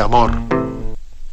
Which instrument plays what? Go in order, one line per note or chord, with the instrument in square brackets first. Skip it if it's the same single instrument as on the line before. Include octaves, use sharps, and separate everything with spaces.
[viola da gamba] A#2
[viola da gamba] A2 [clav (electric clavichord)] C3 E3